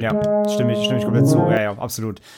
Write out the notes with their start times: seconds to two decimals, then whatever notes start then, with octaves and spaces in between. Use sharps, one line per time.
0.10 G#3
1.07 A#2
1.16 C#3
1.27 D#3
1.37 F3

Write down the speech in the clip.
Ja, stimme ich, stimme ich komplett zu. Ja, ja, absolut.